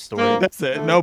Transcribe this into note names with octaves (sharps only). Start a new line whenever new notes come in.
G2 F3 A#3
D3 A3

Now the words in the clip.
story. That's it. No,